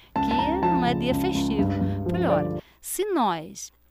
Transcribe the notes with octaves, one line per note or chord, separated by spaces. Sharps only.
C#2 A5
A5
C#2 A#5
F3 A5
C#3
C#2
C#2
G2
G2
F3
D3 D5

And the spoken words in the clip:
que não é dia festivo. falei, olha, se nós